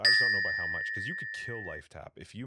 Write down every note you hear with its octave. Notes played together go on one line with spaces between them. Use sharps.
A6 A#6